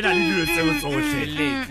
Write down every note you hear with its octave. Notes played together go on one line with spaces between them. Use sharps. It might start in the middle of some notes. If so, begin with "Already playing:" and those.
G#5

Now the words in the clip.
na le dilo tseo tsotlhe